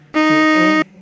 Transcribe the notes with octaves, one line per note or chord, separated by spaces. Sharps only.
D#4